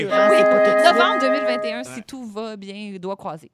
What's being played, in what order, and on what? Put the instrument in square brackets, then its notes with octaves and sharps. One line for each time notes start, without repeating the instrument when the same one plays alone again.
[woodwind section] G#3 C4 G#4 D#5